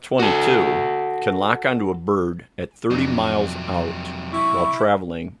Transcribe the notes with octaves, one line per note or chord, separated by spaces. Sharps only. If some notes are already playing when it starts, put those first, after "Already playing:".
F#4 A4
F2 C3 F#3 D4
E4 C#6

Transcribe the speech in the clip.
22 can lock onto a bird at 30 miles out while traveling